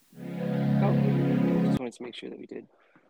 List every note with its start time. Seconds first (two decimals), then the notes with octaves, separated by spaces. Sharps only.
0.12 C#3 F3 G#3 B3
0.85 C#3 F3 G#3 B3